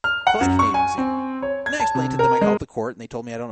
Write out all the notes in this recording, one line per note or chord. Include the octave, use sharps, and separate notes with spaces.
F6
F#5
F#2
C#6
G#5
C4
C#5
G#6
A5
C3
A#4
G#3